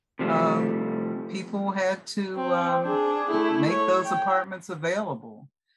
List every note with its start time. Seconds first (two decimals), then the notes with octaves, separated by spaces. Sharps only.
0.19 C3 F3 G3 A3
2.35 C4
2.83 D4 G#4
3.30 A3 E4
3.69 C#5
4.05 G5